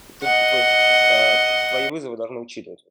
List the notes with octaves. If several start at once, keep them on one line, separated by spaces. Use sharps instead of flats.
D#5 F#5